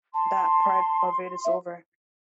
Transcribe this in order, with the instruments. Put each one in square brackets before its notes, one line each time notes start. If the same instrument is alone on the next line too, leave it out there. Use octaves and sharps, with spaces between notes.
[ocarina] A5 [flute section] C6
[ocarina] E5